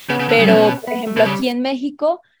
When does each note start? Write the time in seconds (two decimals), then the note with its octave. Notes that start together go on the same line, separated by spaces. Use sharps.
0.09 C#3 B3
0.20 C#3
0.29 D3
0.39 C#3
0.48 B2 C#4
0.87 B3
1.07 A3
1.17 B2
1.25 C#3 G3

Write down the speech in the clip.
Pero, por ejemplo, aquí en México,